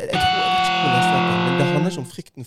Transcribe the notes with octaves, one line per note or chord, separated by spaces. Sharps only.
F3 F#5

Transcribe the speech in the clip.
jeg tror, jeg vet ikke hvor jeg leste dette, men det handler ikke om frykten